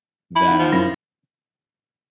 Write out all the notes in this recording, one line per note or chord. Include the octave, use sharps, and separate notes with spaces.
E4
D#4 F#5
F3
F#2 E4 A#6